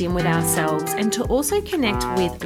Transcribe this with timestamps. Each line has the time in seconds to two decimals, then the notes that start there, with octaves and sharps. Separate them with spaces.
0.19 E3 B3 E4 G4
0.53 A#4 E5
0.87 G#4
1.83 B2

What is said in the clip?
in with ourselves, and to also connect with